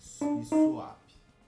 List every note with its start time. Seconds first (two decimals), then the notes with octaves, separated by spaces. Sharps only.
0.21 D4
0.52 D#4